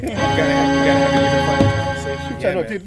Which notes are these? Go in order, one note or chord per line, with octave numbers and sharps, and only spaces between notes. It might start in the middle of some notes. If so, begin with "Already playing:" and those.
E2 C#3 C#4 G6